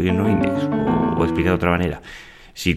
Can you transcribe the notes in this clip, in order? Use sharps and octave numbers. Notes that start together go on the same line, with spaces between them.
A3
G2
C#4
D3
A3
E2
E2
E3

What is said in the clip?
y no index? O, o de otra manera. Si